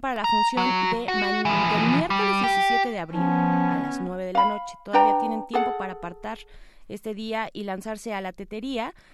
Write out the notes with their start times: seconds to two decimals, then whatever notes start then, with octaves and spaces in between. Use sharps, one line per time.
0.24 A#5
0.57 F#3
1.08 F#4
1.45 E3 F3
2.10 G3
2.43 G4
3.12 F3 B3 C#4
4.35 F5 B5
4.93 D4 B4 G5 A#5
5.53 G#4 A4 F#5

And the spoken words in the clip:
para la función de del miércoles 17 de abril a las 9 de la noche. Todavía tienen tiempo para apartar este día y lanzarse a la tetería